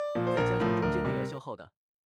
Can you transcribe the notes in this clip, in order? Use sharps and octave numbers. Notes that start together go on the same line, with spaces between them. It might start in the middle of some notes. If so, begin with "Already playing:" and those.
Already playing: D5
A#2 F3
C5
A#1 A#4
A2 F3
D2 A#4
C3 G3